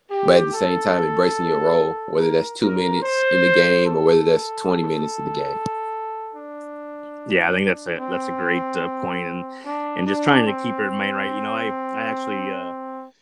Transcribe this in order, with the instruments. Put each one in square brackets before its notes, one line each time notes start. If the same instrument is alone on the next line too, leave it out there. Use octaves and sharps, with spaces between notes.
[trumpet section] G4
A4
A#4
A#4
C5
A4
D4
C4
D4
D4
C4